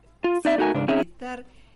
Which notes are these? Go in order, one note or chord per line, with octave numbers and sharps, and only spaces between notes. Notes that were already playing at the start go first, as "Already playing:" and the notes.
F4
D#4 D5 E5
A3 D#4 F#4 A#4 G#5
G#2 C#3 D4
C4 C#4 D#4 G#4 C#5 E5